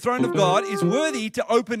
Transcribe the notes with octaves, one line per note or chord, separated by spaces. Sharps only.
C3 F4
D#3 G4
F3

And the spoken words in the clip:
throne of God is worthy to open